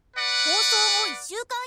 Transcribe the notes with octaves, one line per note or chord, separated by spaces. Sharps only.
B4 D5 F#5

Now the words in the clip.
放送後1週間